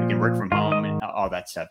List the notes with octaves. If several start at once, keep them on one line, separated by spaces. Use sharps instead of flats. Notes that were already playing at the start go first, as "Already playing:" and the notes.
Already playing: A#2 F3
G#2 D#3 F4
D#5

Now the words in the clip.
We can work from home and all that stuff.